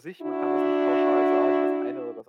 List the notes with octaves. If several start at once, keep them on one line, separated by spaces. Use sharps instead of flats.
D4 E4 F#4